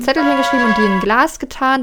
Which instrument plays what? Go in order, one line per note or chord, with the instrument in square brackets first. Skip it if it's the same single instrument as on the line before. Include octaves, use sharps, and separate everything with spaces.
[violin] C#5 [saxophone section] F5 [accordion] B5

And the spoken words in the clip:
Zettelchen geschrieben und die in ein Glas getan.